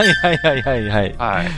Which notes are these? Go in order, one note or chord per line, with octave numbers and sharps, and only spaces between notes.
G6 A6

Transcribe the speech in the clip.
はいはいはいはいはい。はい。